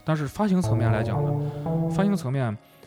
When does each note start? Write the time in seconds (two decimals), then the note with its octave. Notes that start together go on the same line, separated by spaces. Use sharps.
0.64 A2
0.89 A#2
1.14 D3
1.66 E3